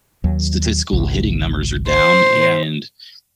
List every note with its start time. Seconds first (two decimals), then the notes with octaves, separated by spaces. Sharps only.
0.24 D#2 F#3
0.93 G#1 C#2
1.88 C5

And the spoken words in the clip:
statistical hitting numbers are down. Yeah. And